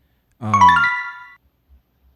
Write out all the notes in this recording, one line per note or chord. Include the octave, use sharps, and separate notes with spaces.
C#6
B5
A6
F6
B6